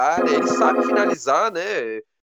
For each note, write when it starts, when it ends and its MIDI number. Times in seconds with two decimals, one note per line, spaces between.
0.17 1.13 59
0.17 1.13 60
0.17 1.13 65
0.17 1.13 68
0.17 1.13 75